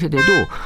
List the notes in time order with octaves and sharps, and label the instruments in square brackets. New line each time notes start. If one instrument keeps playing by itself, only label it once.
[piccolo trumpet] C5